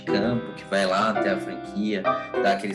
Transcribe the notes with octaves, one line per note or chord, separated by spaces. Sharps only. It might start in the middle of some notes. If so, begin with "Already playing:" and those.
E3 B3 G4
E4 F4 D5 F5 F#5
D#5 E5 G5 D6 D#6
B3 F#4 C5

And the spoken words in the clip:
campo que vai lá até a franquia, dar aquele